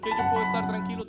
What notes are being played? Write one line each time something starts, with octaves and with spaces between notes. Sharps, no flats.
B5
A5
F#2 F#5
B5
F#2 F#5